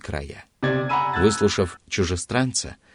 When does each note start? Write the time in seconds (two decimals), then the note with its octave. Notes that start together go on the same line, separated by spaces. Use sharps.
0.63 C3 D5 G#6
0.89 F#5 G#5 A#5 B5 E6 D#7
1.13 E6 F#6 G#6 A6